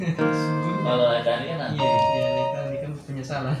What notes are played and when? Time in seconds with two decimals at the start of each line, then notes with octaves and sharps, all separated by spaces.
0.19 D#3 A#3 C5
1.80 C#5 D#5 A#5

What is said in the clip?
sungguhnya. Kalau tadi kan nanti. Iya, iya ini kan penyesalan.